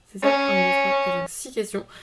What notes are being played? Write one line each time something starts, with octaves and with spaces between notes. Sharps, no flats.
C#4